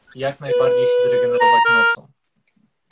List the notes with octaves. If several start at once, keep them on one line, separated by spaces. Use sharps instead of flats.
B4
A#5
A#4